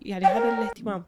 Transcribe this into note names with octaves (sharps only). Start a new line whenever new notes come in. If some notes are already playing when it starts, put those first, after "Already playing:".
G5
C#5
A#4